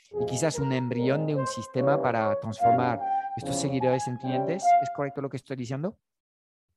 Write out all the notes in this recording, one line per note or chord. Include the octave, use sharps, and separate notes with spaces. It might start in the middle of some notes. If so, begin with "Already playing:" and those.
F2 C3 F3 G#3 G#4
A#4
A#2 G#3 C4 A#4
C5
C3 E3 G3 A#3 C#4 C#5
C#5
G2 F3 A#3 C#4 F5
G5
E2 C#3 F3
G#5
C3 G3 C#4 G5
F5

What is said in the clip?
y quizás un embrión de un sistema para transformar estos seguidores en clientes. ¿Es correcto lo que estoy diciendo?